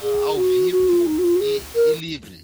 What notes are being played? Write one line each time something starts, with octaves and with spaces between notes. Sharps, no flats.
G#4
F#4
F#4
F4
D#4
F#4
F4
F#4
G#4
A#4